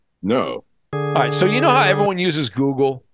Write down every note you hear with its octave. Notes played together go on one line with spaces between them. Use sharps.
D3 G#4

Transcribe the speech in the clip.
No. All right. So you know how everyone uses Google?